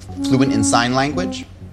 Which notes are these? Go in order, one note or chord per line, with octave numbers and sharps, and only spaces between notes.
C#4
C4